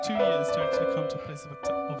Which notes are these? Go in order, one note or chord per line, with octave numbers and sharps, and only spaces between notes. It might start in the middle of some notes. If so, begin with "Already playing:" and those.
Already playing: D5 F#5
E5
B4 D5
D5
C5
B4 D5
D5 F#5